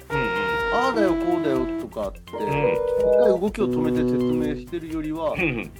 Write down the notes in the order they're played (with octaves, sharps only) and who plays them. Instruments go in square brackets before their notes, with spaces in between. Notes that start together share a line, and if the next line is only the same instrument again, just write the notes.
[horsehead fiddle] A#4
E4
[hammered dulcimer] A#4 D5
[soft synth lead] B4
[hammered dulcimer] G#3
[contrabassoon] B2